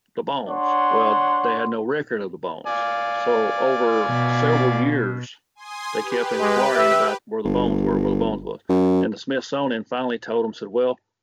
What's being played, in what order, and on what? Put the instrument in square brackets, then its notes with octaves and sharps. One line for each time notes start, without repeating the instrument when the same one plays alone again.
[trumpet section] D4 C#5 F#5 C6
[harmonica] D5 F5 G#5
[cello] B2
[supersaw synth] G#5 C6 D#6
G4 B4
[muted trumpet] G#3
E5
[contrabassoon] G1
F#2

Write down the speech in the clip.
the bones. Well, they had no record of the bones. So over several years, they kept inquiring about where the bones were, where the bones was. And the Smithsonian finally told them, said, well,